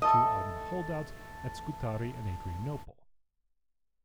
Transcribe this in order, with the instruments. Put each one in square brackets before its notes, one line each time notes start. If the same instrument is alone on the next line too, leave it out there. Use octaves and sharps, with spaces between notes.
[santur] A3 A4 [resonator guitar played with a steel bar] D#5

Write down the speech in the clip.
two Ottoman holdouts at Scutari and Adrianople.